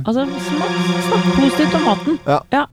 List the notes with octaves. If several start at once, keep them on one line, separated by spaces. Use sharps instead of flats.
F3 F#3 F4 A#5 D6 G#6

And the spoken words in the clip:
Altså, Snakk positivt om maten. Ja.